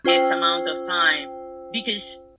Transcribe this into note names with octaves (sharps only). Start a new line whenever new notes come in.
C#4 F4 C5 G5 E6